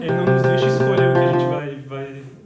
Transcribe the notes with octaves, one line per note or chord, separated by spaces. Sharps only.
C3
C3
C3
C3
C3
C3
F3
F3